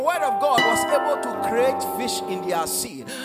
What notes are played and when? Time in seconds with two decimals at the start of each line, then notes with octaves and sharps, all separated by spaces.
0.14 G4
0.58 C4 D#4 E4 B5
0.89 F4 A4
1.33 G2 C4 A5
1.57 F#2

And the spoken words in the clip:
word of God was able to create fish in their sea.